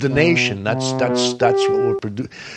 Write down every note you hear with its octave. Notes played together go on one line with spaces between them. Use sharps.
B2
C3
B2
G4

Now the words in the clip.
the nation. That's that's that's what we're producing.